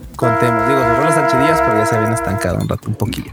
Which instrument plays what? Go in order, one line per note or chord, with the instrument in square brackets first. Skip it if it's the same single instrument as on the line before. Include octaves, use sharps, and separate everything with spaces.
[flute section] E4 A#4 F5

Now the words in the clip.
con temas. Digo, sus rolas están chidillas, pero ya se ven estancado un rato, un poquillo.